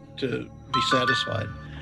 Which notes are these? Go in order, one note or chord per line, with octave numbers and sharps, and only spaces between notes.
C6 E6
D6 F#6
F#6 A6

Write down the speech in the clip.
to be satisfied.